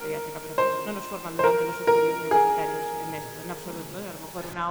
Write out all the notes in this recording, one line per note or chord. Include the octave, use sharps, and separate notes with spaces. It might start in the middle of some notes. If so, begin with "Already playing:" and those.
Already playing: A#4
C5
C5
A#4
A#4
G#4